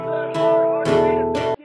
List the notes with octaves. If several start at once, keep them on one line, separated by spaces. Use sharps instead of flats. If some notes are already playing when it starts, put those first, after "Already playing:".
Already playing: C3 E3 A3 E4
E3 A3 E4
E2 B2 A3 D4
B2 A3 D4